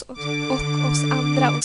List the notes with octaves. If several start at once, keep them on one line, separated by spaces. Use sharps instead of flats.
D3 D6